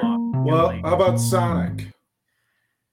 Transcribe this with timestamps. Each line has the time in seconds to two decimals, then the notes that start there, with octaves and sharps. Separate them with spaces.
0.03 A#3
0.33 C3
0.60 F1
0.86 F#1
1.07 A#2
1.32 A#2
1.49 F2
1.67 G#1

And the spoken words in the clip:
along. Get Well, late. how about Sonic?